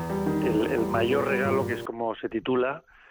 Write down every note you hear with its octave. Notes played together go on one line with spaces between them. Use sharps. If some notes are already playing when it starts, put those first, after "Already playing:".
Already playing: E2
G3
D#3
E2
E2
G3
A#2
B3
G3
A#2
A#2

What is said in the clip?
El, el mayor regalo, que es como se titula,